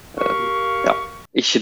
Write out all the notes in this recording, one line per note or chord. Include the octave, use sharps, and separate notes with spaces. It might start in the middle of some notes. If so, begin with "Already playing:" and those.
A#3 G4 F5 C#6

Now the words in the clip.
uh, ja, ikke